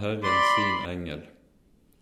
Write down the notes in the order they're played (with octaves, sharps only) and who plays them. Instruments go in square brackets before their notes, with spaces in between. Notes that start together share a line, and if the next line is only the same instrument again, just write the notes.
[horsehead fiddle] D5 [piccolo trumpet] B5 [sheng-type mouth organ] C6